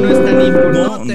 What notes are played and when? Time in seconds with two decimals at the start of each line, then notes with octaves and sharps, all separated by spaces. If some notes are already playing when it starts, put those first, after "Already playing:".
Already playing: G3 B3
0.09 C4
0.32 C4
0.55 C4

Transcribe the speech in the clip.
no es tan importante.